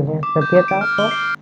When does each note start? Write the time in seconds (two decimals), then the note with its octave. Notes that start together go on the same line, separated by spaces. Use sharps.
0.23 D6
0.41 G6
0.56 D6
0.68 D7
0.81 F6
0.98 G7
1.11 C7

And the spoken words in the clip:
है। सभ्यता को